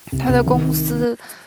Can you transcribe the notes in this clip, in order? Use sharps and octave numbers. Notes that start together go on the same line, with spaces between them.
C2
C2
D#3